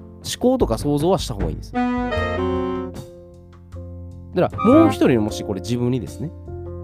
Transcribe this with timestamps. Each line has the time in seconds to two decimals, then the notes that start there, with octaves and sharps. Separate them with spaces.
1.75 B3
2.11 A#3 A4 D#5
2.37 F#3 C4
4.58 G#2 C4 D6 D#6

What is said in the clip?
考とか想像はした方がいいんですよ。だから、もう一人のもしこれ自分にですね、